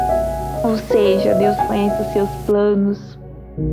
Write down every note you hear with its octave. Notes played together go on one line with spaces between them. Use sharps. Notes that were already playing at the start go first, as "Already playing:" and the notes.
Already playing: F#5 G#5
E5
D#5
B4
C#5
D#5
E5
F#5
G#5
E5